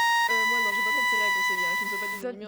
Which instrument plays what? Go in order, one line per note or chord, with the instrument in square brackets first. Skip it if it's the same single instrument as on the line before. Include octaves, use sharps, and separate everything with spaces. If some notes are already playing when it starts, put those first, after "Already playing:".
Already playing: [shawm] A#5
B5
B5
B5
B5